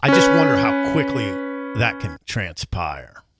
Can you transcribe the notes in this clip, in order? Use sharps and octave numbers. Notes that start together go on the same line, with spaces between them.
C#4 B4